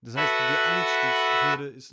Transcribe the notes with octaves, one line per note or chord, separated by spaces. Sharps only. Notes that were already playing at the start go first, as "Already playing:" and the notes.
F#4 A4 B4 E5 F#5